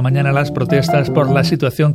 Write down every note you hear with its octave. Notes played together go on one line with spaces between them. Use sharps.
F3
D3
F2
E2 E5
F3 F5
C3
E2 F5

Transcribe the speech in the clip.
mañana las protestas por la situación